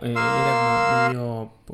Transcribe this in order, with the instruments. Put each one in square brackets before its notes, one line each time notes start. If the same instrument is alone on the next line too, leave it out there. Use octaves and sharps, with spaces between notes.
[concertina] A#3 F5 C6 E6